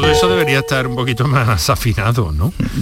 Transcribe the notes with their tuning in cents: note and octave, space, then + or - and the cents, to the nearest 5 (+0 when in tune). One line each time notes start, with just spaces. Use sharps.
A#4 -30 F#5 +0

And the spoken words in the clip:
Todo eso debería estar un poquito más afinado, ¿no?